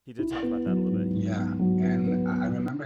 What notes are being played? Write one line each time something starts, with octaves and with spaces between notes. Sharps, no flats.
E4
B3
F#3
G#2
G#2
B3
F#3
B3
B3
B3